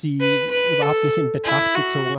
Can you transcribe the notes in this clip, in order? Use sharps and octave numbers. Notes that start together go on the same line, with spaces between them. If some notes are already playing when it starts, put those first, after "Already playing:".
B4
B4
A4
E4
F#4